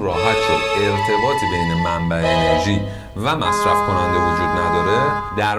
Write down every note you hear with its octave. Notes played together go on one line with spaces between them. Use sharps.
A4 C#5 D#6 E6
A5 B5
B4 C5 D#5 E5 G#5 B5
G#3 G#4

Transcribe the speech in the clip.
راحت شد ارتباطی بین منبع انرژی و مصرف کننده وجود نداره در